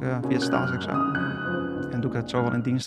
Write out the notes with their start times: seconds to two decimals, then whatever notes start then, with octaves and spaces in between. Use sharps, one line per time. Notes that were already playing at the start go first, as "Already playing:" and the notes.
Already playing: C#2
0.23 B2 A#3 C#4
0.42 F#6
0.53 F#2 F6
0.84 C#3 G#3
0.94 D#6
1.15 F2 F#6
1.45 C#3 F3 B3
1.76 A#1
2.07 A#2 G#3
2.37 G#2 F6